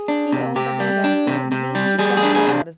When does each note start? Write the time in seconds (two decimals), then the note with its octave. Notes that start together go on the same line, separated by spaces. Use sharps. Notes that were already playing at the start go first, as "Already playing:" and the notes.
Already playing: G#4
0.08 D4
0.32 C3
0.56 C3 G4
0.80 G3
1.04 D4
1.27 C3
1.52 C3
1.75 G3
1.99 G3 G#4
2.17 G#4
2.23 D4
2.35 G#4
2.47 C3